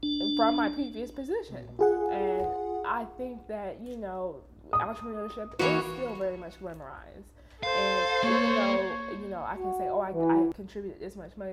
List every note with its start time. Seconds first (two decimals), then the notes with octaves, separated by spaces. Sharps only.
0.03 D4
1.79 F4 G#4 F#5
4.73 D#6
5.59 E3 A#3 F#4 C#5
7.63 A4 C5 F5
8.24 A#3 C#5
9.57 F#4
10.13 E3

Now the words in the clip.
from my previous position, and I think that you know entrepreneurship is still very much glamorized. And even though you know I can say, oh, I, I contributed this much money